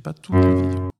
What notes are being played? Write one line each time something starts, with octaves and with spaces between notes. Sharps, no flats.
F#2